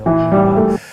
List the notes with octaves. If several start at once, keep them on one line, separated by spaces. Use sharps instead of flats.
E3
G3
A3